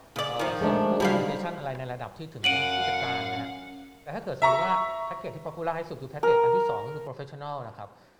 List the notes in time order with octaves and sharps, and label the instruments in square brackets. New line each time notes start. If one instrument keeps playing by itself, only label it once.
[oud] C#3 D5
D#3 F3
[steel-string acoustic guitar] G#3 A3 D4
[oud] G2 E4 F5 [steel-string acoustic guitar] F#3 G3 D#4
[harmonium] F#2 [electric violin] F5 F#5 [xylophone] D7 D#7 F#7
[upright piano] E5 A#5 C#6
[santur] A#4